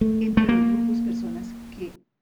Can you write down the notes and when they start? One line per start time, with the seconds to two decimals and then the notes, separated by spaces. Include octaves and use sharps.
0.01 A3
0.37 A3
0.49 A#3